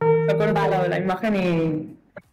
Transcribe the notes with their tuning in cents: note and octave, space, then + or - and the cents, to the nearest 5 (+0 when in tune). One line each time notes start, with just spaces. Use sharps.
D#3 +40 A#4 -30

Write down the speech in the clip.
Ha congelado Vale. la imagen y